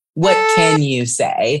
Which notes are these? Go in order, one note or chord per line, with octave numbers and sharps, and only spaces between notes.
A4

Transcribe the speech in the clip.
what can you say?